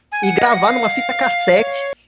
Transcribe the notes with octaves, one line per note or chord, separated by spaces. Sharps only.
G#5
F#5
D#5
F#5
F5
C#5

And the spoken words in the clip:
e gravar numa fita cassete